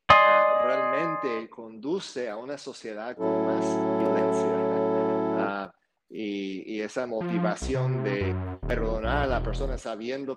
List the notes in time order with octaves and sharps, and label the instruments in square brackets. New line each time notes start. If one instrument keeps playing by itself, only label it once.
[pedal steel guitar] D5 D#5 G#5 C6 D#6
[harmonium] A2 F#3 C#4 E4 A4
[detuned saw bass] F3
B1
C3
F#2
D#1
A#1
E1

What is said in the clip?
ah, realmente conduce a una sociedad con más violencia. Ah, y, y, esa motivación de perdonar a la persona sabiendo